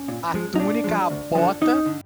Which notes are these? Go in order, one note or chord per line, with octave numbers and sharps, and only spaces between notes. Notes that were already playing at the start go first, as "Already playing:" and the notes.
Already playing: C#4
A#2
F3 G#3
D#4
A#2 D4
F3 G#3
D2
D3 F3
D2 D#4
D3